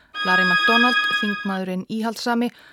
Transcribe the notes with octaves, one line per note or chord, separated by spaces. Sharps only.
D#6 G#6